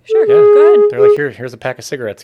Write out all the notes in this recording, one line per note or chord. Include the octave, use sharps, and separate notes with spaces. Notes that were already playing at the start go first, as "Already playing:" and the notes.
A4
G#4
G#4